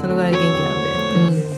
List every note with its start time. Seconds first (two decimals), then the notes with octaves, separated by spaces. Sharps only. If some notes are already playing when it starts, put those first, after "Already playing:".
Already playing: E2 D3
0.10 A3
0.31 F#3 C#5
0.53 E2
0.75 D3
0.97 A3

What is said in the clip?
そのぐらい元気なんで、うん。